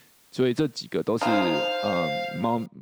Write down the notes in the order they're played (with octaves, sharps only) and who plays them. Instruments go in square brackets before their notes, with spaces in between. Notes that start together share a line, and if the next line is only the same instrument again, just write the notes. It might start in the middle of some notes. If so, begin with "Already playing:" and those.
[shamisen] D#4 F4 [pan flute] C5 [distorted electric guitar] F5